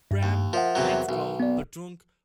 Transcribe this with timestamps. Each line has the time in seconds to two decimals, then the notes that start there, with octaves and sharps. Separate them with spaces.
0.11 G2
0.23 D#2
0.53 F3 A#4 E5 F#5
0.75 E2 C3 F#3
1.09 B1
1.40 B3 D5